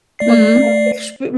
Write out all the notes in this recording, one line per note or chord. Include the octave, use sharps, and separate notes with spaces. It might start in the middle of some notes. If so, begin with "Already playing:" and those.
A3 D5 C7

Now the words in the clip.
Und mhm.